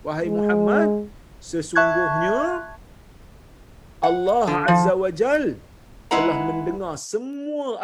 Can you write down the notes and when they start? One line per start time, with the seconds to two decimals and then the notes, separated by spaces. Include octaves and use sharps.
0.24 G#3
1.75 E5 A5 C#6 F#6 G#6
4.03 F#5
4.47 D3
4.68 F3
6.11 G#3 E4 B4 F#5 A#5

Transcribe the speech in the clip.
wahai muhammad sesungguhnya Allah Azza wa Jal telah mendengar semua